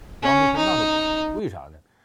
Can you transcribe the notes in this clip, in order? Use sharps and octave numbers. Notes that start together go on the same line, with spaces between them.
C#4
D#4